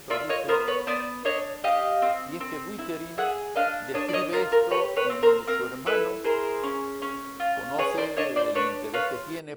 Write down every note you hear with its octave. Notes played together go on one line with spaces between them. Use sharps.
F4 D5 E5
C#5 D#5
B3 A#4 C5
B4 C#5
B3 C5 D5
D4 C#5 D#5
G4 D#5 F5
C4
C4
E4
G#4 E5 F#5
D4 D#5 F5
D4 C#5 D#5
D5
C#5 D#5
F4 A#4
A#4
G4 B4 C#5
B4 C#5
C4
A#4 C5
C4 A#4
E4 A4 B4
G#4 A#4 C5
C#4
C#4
F4
G#4 B4 C#5
C5 D5
D4 C#5 D#5
C5 D5
D4 B4 C#5
F4 B4 C#5